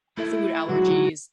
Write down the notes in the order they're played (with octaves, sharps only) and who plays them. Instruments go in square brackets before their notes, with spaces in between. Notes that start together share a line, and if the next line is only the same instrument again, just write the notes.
[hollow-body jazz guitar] A3 A4 E5 [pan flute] E4
[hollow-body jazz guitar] D3 F#3 G#3 [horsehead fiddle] F#4